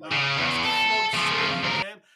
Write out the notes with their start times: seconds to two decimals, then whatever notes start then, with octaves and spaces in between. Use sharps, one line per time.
0.12 C#3
0.37 E2
0.65 A4
1.14 C#3 F3
1.63 D2 A#4